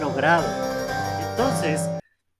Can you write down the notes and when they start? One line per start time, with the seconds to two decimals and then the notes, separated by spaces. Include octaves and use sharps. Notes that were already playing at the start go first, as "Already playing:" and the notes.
Already playing: A1 G2 D3 F3
0.38 C2 C3 G3 A4
0.63 A#4
0.70 C5
0.79 A#4
0.87 G2 D3 G3 C5
1.04 A#4
1.21 A#4
1.38 A1 G2 D3 G3 A#4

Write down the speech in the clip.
logrado. Entonces,